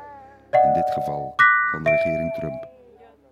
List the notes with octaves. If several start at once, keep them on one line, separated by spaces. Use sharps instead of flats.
D5 D#5 F#5
D6 F#6 A#6 B6
E5 D7